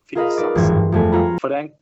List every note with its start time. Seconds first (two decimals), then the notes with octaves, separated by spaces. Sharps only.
0.15 F4 G#4 A#4 D#5 F5 B5
0.38 D#4 B4 D5
0.55 G#1 F2 E3 C#4 C6 G#6
0.69 G2
0.92 F2 G3 A3 B3 G#5 B5
1.12 F4 F#4 C#5 A#5 B5